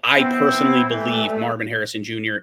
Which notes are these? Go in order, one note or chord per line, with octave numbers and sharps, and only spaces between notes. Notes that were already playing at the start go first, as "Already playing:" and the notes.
B3 C4 E4
B3
E3 G3 A3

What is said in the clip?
I personally believe Marvin Harrison Jr.